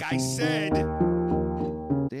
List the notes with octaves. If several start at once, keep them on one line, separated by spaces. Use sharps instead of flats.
C3
D#3
D#2
F3
D#2
D#2
C#3